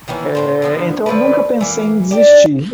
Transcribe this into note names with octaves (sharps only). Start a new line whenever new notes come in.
D#3 E3 B3 C#4
A2 C#3 C5
D3 F3 B3
D3 F3 A4 B4
E3 A#3
D4 G4